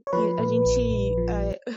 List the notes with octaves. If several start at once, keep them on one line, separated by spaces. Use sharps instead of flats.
C#5
F3 B4
A#2
A#1
A#1
F3